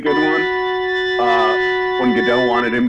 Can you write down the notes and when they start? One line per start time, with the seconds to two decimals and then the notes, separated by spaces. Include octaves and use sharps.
0.06 F#4 B5 A6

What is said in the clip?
good one? Uh, when Goodell wanted him